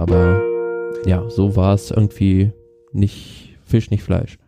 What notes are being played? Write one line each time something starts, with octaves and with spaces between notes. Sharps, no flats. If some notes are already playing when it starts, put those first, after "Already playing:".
F4 A#4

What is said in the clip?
Aber ja, so war es irgendwie nicht Fisch, nicht Fleisch.